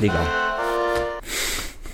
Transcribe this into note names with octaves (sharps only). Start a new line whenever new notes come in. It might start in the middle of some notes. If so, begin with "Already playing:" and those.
A3 C4 F#5
F4 A#4 D5